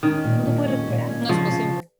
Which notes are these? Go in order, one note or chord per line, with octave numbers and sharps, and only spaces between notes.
D#3 C#4
A#2
A#2
C#4
A#2
C#4
C#3 F3
C#3